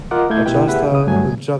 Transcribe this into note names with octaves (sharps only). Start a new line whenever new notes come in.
F4 A#4 D#5 F#5 D6
A3 E4 G6 G#6
B2 E4 G4 B4 G5
G4 G#4 B4 E5 F#5
C#3 D#6
G2 D3 F#3 A3 G#5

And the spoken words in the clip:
aceasta, în cea